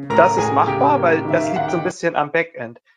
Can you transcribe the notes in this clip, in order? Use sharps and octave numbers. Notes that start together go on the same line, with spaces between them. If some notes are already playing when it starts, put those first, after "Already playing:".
Already playing: C#3
A2 A#4 A#5
A2 G#4 G#5
C#3 G4 G5
A#3
D#3
E5
F5
D#3 F#5
G5